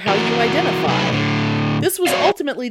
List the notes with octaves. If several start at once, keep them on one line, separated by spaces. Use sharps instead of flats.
E3 F#4 A#4
C3 F#3 A3 D4 D#4 B4
A2 D3
F#4 C#5 D5 F5